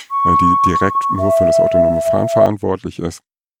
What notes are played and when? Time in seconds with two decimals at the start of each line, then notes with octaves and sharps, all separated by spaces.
0.11 C#6
1.19 E5
2.28 E5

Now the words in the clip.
äh, die direkt nur für das autonome Fahren verantwortlich ist.